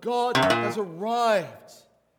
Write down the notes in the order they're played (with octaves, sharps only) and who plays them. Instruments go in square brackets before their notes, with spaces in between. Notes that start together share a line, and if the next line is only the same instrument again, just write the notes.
[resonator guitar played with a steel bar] C3
F#2
A#2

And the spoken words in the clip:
God has arrived.